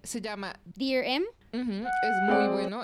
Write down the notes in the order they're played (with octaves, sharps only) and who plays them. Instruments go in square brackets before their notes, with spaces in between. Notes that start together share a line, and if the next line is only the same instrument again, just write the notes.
[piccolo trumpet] F#5
[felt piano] G#3 C4 D5